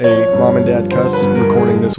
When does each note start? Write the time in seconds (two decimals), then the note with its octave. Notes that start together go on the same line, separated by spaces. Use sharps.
0.04 F3 C#5
0.33 G2
0.63 F3
0.91 D3 C5
1.13 B4
1.21 G2
1.35 A#4
1.50 G#3
1.57 G#4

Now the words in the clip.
a mom and dad cuss recording this